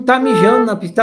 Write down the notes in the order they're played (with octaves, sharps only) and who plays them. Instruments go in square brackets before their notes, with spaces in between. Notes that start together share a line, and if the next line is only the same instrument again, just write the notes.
[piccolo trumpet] A4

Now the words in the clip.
está mijando na piscina,